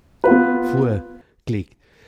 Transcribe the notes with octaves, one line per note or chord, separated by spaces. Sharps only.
B3 F4 B4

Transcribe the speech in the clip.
vorgelegt.